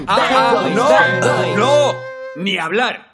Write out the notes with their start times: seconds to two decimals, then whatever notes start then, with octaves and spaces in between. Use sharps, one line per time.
0.30 C4 C5 G5
0.98 B2 G6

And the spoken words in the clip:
Ah, ah, boys, ¡No! ¡No! Ni hablar.